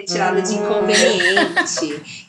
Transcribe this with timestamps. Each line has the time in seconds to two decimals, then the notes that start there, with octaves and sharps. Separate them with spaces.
0.10 F3
0.23 G#3
0.31 F#3
0.48 A3
0.53 G#3
0.80 F#3